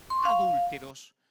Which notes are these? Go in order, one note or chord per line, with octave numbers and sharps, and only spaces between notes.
C6
C#6
F5